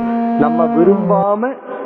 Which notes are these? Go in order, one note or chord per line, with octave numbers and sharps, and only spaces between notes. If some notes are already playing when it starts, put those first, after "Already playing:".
Already playing: A#3
A#3
G3
F3